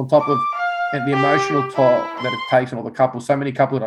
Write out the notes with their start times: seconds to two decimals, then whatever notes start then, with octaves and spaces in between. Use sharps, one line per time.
0.20 D6
0.55 F5
1.12 G4
1.75 E4
2.18 C6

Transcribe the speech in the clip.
On top of and the emotional toll that it takes on all the couples, so many couples that